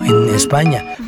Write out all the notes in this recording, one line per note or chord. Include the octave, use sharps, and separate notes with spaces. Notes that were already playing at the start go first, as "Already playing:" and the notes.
Already playing: F#3 A#3 D#4
G#4
F#5